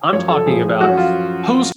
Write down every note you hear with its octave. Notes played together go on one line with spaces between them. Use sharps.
F#2 F3 C#5
A4
A2 F3 G#4
F#2 F3 F#4
C#4
F4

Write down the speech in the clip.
i'm talking about post